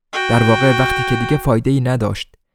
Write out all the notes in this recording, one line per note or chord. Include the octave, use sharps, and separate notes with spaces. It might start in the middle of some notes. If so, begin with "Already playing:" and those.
F#4 G5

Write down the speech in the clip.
در واقع وقتی که دیگه فایده ای نداشت.